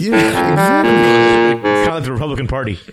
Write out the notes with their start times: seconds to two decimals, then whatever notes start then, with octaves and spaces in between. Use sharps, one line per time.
0.12 A2
0.34 F2
0.56 G3
0.83 A#2
1.63 G#2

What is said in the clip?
Yeah, exactly. so, uh, it's kind of like the Republican Party.